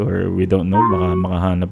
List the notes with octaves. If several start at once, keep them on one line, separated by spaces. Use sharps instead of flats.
D#4
F4
F#4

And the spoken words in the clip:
or we don't know. Baka makahanap